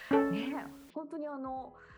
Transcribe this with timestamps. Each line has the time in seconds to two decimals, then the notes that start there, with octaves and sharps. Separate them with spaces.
0.11 C#4 A4